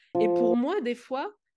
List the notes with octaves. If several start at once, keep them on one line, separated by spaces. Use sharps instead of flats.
F3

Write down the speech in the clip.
Et pour moi, des fois,